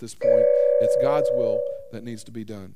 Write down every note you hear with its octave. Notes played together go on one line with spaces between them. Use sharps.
B4 C#5 D5